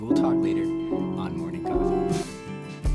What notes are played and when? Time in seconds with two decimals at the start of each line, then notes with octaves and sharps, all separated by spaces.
0.10 C#3 F#3 E4
0.91 C#3 F#3
1.65 F#4
1.71 C#3 F#3 F4
1.82 G4
1.91 F#4